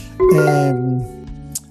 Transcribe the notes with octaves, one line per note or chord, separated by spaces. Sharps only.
F#4
G4
B4
F#5